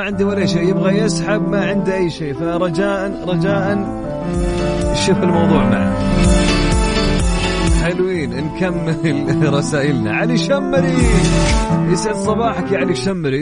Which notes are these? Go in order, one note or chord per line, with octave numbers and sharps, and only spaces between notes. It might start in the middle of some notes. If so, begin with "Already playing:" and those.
G2
G3
E3
G3
E3
C4
E3
G3
D3
A3
C4
G4
E4
B3
E4
E4
B3
E3
A2
A2
C4
D3
F3
F3
D3
D4
G2
A3
G2
C4
G2
G2
F3
D3
F3
A3
G3
F2
F2
F2
E3
B3
B3
F2
A3
E4
D3
E4
A2
E3
A2
B3
E3
E3
E3
G3
F4
E2
B2
E2
D3
A3
E2
A3
G3
D2
C4
C3
B2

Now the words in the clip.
عنده ولا شيء يبغى يسحب ما عنده أي شيء. فرجاء رجاء. شوف الموضوع معه. حلوين نكمل رسائلنا. علي شمري يسعد صباحك يا علي الشمري.